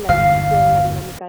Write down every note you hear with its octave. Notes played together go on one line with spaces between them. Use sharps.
G1 E2 G#2 F5